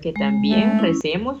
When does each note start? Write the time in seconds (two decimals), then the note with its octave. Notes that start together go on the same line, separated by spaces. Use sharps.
0.16 G#3
0.50 A3
0.79 C#4 E4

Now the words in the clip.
que también recemos